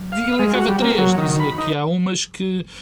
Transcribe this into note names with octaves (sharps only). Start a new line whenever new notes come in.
F5
G#3
F#4
G3
A#3
F#3
D#3
B5
D#4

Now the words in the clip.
ele elencava três, dizia que há umas que,